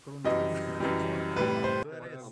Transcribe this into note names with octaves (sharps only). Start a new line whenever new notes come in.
F#2 E3 G3 D#5
F#2 E3 G3
A2 G3 B4
C5